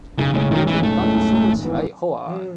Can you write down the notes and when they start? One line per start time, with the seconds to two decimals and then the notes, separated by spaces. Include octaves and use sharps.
0.19 B1 C#3
0.35 A2 C#3 G#3 C#4
0.51 B1 D#3
0.67 A2 E3 G#3 C#4
0.82 B1 A3
1.00 A2 G#3 C#4
1.15 B1
1.31 A2 G#3 C#4
1.48 G#1
1.63 E3 B3